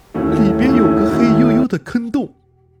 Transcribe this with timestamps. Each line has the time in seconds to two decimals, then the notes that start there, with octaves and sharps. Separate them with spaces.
0.14 D#2 D#3 A3 C#4 E4
0.62 D#2 D#3 A3 C#4 E4
1.09 D#2 D#3 A3 C#4 E4